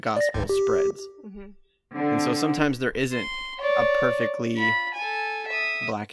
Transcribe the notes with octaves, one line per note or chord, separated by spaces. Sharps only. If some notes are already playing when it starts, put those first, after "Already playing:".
D5 A#6
G#1 C#2 G#2
G4
D3 C4
C6
C#5 D5
F4 B5
A4 G#5
E5 D#6